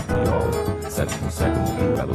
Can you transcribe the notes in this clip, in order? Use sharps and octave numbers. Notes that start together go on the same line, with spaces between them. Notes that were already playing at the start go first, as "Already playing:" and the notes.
A#1 G#2 D#3 G#3 B4
A#4
G#4
E1 D#2 D#3 E4
B3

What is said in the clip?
viola, cego com cego no duelo